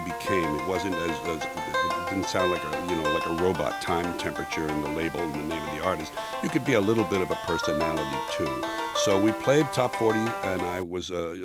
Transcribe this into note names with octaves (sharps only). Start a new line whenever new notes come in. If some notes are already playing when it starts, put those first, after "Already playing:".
Already playing: F4
A#3
C5
A#3
F4
A#3
C5
A#3
F4
C4
A4
C5
F4
C4
A4
C5
F4
C4
A4
C5
F4
G3
D4
G4
A#3
G3
D4
G4
A#3
G3
D4
G4
A#3
D3
A3
C4
F3
D3
A3
C4
F3
D3
A3
C4
F3
A3
A#4
D5
E4
A3
A#4
D5
E4
A3
A#4
D5
E4
G3
G4
G3
C4
G3
G4
G3
C4
G3